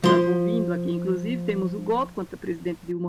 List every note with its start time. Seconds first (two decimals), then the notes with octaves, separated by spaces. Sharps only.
0.04 F3 C6